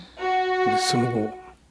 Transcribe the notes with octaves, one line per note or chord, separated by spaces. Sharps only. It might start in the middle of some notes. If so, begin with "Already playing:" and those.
F#4